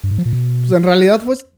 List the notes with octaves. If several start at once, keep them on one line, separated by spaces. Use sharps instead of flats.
G2
G#2
F3
A#2
B2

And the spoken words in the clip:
Pues en realidad fue